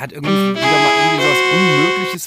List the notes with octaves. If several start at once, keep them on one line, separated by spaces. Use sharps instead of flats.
G3
E4 G#4
F#4 C5